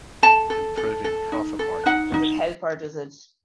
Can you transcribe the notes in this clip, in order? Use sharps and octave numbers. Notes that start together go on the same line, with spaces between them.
A4 A5
A4
A4
A4
D#4
A4
D#4 F#5
D#4